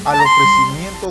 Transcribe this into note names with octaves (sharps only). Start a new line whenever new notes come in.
A5
A#5
C6